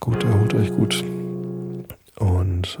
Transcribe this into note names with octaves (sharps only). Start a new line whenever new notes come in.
C3 F#3 F4 G#4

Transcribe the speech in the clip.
gut, erholt euch gut. Und